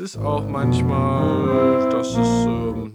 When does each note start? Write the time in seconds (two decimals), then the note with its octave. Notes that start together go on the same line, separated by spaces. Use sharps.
0.16 G#1
0.58 F1 B2
1.16 G2 D#3
1.48 C4 E4
2.10 A#1 A#3
2.51 D#2